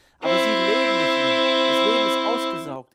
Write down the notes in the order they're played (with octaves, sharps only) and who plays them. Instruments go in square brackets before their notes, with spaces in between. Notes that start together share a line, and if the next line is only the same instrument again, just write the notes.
[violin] C4 E4